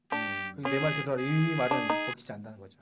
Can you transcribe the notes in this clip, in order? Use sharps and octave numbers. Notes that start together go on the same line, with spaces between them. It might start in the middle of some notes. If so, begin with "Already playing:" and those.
D4 G4
C#4 G#4
G#4
D4
D#4